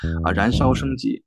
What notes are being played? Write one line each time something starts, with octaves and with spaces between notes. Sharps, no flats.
E2
A1 E2 G#2
D2